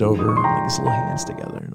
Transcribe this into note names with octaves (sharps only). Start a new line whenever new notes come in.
F2 D#3 G#3
D#6
C#6
C6
G5 A#5
G5 A#5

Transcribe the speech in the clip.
over and like his little hands together and